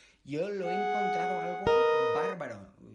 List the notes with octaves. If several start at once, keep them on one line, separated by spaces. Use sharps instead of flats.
G#4 F#5
A#4 B4 D#5